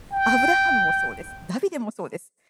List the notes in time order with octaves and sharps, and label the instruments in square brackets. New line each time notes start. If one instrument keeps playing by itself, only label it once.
[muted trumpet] G5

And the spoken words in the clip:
アブラハムもそうです。ダビデもそうです。